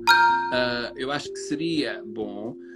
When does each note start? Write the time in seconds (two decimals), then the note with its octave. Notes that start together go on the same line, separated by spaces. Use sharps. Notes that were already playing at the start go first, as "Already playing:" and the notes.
0.07 A#5 F6 G6